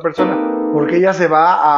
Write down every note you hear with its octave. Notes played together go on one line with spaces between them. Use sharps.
A#3 C4 D#4 G4 A4 B4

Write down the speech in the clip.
persona, porque ella se va